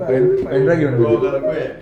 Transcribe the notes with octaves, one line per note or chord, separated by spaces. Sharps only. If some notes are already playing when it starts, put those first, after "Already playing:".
G4
F#4
G4
G4
F4
F4
G4
C#5
D#5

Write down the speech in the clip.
pengen lagi gimana? Oh kalau gue,